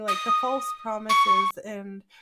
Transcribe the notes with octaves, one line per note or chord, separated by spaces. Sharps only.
D#6
C#6